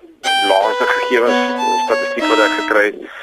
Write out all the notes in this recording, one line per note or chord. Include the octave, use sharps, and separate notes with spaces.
G5
B4
B3 C#5
A5
C#5
D#4 E5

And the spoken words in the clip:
laaste gegevens statistiek wat ek gekry het,